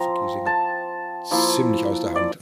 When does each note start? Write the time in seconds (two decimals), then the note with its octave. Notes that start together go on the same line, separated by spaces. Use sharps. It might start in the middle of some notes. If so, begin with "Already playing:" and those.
Already playing: F3 C4 F4 A#5
0.46 A5
1.31 F3 A#3 E4
2.16 D5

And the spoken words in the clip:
für Kiesinge ziemlich aus der Hand.